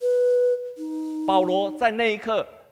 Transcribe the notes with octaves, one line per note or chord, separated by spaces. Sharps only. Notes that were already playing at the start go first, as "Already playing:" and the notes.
B4
D#4